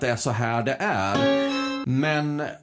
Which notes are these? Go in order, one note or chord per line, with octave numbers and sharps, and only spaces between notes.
C#4 G4 C#5
C5 E6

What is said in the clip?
det är så här det är. Men